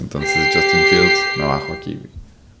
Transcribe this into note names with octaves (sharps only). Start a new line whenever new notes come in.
G4 C7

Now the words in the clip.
Entonces Justin Fields, me bajo aquí,